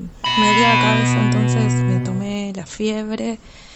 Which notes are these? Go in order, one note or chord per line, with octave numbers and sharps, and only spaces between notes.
B2 B5